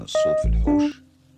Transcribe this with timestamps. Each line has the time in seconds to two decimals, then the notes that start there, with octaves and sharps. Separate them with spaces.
0.15 D#5
0.44 A1
0.67 D4